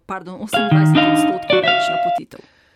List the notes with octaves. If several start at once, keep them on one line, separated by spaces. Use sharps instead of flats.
G#4 F5
D#3
D4 D#4 D#5 F5
F#4 D5
E5 F5